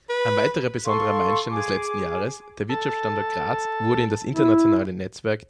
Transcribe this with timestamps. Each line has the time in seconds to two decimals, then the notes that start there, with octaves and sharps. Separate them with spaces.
0.09 B4
0.85 A4 F5 C6 C#6
1.49 G#4 D6
2.70 A4
4.33 E4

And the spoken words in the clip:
Ein weiterer besonderer Meilenstein des letzten Jahres, der Wirtschaftsstandort Graz, wurde in das internationale Netzwerk